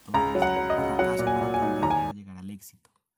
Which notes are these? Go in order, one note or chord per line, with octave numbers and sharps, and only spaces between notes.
C#2 A#5
F#3
F#5
F#3
D#5
C#2
F#3 F#5
A#2
G#5
A#2
G#5
D#4
D#2 A#5
G#5